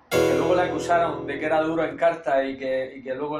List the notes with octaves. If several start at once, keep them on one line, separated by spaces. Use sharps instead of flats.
E2 B2 B3 C#5 F5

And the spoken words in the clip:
que luego le acusaron de que era duro en carta y que, y que luego